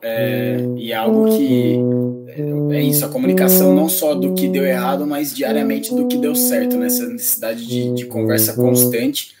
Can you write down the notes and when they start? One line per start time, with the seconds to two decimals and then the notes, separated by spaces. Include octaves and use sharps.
0.17 B2
1.05 A3
1.49 B2
2.37 D3
3.25 F#3
4.14 F#3
5.47 A3
5.91 B3
7.69 B2
8.13 A2
8.57 B2